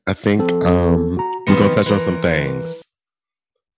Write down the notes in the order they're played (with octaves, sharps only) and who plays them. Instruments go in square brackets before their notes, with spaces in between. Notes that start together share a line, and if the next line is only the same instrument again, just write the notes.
[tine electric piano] F3 C4 A4
F#4 A#5
[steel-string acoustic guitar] D#3 F3 B3 [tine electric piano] C6 A#6 C#7
[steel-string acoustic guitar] E3 A#4